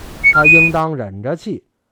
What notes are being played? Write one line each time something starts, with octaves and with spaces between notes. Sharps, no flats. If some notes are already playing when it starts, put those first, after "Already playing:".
C#7
F6
D#7